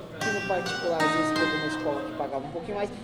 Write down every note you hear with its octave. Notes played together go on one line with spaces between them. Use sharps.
G4
F#5
D#4
C5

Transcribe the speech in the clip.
que no particular às vezes pegou uma escola que pagava um pouquinho mais.